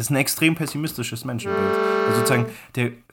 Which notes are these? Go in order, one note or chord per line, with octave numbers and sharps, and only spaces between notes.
G3 A3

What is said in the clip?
Das ist ein extrem pessimistisches Menschenbild. Also sozusagen, der,